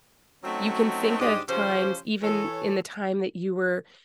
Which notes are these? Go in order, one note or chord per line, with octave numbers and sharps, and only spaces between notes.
F#3 A3 C4 C#4 D#4 F#4
G#2 D4 G4 C5 D#5
C#3 F3 C#4 G4 C5
E3 A4 C#5